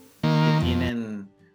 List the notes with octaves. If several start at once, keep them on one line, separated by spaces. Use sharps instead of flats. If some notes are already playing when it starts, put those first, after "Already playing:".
D#3 A#3
F2